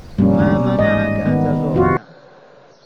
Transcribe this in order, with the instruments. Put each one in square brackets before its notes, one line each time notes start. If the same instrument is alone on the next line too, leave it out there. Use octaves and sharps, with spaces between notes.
[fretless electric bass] G2 B2 F3 [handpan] G3 A#3 C#4
[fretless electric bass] E2 G#2 D3
B2
[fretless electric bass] A1 G#2 [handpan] D#5
[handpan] D#3 B3
[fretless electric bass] A#1 F2 [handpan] C3 F4 F#4